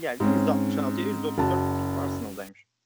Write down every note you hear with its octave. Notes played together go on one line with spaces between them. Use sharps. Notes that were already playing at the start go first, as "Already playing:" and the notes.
G#2 C4 C#4
F#1 F#4 A5